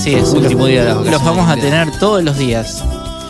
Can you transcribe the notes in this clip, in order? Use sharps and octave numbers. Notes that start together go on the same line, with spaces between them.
D#3 F#3 E4 F#4 G4 B4
A#5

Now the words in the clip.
Así es. Último los, día de las vacaciones. Los vamos a tener todos los días.